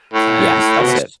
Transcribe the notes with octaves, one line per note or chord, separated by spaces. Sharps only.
A2
B2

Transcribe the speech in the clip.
Um, yes, that's it.